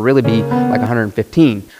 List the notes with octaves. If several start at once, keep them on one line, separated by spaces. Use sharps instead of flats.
C#3 A#3 C#4
B3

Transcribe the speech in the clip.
really be like 115.